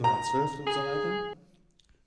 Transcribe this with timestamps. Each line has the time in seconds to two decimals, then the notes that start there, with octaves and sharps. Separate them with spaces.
0.04 A#5
0.67 G#4